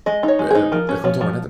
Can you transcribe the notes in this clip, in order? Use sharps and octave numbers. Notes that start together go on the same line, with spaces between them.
G#3 D#5
D#4
C#5
G#3
D#4 G#4
F3 A#4
C#4
F3 C#5
F3